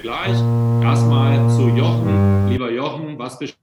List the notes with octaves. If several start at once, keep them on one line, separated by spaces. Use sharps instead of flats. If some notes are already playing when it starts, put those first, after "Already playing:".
A#2
G2